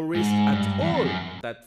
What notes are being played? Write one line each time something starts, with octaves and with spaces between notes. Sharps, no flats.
G#2
G2
E2
F2
F#2